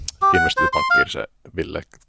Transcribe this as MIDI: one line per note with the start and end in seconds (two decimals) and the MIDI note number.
0.22 0.32 67
0.34 0.48 78
0.57 0.68 72
0.73 0.88 84
0.90 1.02 77